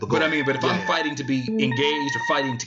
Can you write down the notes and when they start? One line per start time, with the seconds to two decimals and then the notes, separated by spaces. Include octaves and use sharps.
0.15 A5
1.48 A3
1.71 A#5